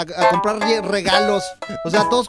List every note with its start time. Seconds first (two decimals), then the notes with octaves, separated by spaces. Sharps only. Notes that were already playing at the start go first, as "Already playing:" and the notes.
0.21 A3 C5 A5
0.34 G3
0.61 G#3 D4
1.12 C#5 F#5
1.62 E5
1.94 E3 G#3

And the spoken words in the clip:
a- a comprar regalos? O sea, todos